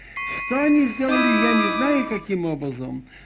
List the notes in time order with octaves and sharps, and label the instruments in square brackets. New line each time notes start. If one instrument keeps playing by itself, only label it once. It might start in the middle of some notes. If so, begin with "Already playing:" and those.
[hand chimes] C#6 B6 C7 [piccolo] D#7
[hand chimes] D#4 D#5 G6 [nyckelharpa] E4 D#6 [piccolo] D6